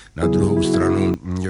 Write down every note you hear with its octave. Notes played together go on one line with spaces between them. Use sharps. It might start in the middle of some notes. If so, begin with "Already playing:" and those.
C#3 F#3 B3 E4 G#4
E4
F#4
E4
F#4
E4